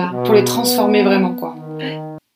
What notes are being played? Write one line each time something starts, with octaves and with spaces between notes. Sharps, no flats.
B2
B3
D#3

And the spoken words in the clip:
pour les transformer vraiment quoi.